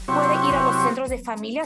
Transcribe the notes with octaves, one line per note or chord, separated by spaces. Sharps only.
C3 F#3 C4 E4 G4 C#6